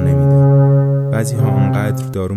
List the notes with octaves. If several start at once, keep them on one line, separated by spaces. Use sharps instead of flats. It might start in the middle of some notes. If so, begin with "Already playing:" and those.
Already playing: C#3
C3